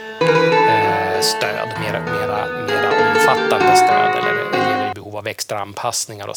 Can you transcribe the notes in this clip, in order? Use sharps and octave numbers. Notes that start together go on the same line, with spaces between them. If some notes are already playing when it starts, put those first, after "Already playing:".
Already playing: A3
E3 B4
A#4
B4
E3 A4
F#3
A3
A3
E2
B3
B3
A#3 G#4
A4
A#3
A4
A#3
G4
G#2 F#4
G#3
G#3
C4 F#4